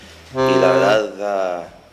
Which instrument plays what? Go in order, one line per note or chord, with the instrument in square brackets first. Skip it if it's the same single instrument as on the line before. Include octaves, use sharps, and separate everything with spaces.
[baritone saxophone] C3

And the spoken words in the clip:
y, la verdad, ah,